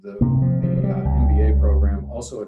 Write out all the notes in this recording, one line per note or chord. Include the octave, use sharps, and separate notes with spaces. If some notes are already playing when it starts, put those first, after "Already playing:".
C3 A#3
F3
C3 F3
F3
G3
C#2